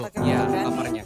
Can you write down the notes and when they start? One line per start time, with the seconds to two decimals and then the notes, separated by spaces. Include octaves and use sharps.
0.17 G#1 B2
0.30 B3 G4
0.53 E4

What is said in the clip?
pakai batu Iya, granit. covernya.